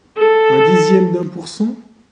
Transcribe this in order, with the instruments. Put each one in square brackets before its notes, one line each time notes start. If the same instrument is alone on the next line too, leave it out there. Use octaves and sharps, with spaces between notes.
[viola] A4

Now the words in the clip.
Un dixième d'un pour cent,